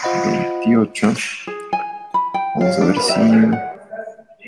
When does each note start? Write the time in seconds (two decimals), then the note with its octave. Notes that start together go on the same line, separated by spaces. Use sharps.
0.03 F4 C5 D#5 F#5 B5
1.47 G#4
1.73 G#5
2.14 B5
2.34 G5
2.61 F5
2.81 D4
2.97 B4
3.09 E5
3.32 G#4
3.53 F#5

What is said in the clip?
28. Vamos a ver si...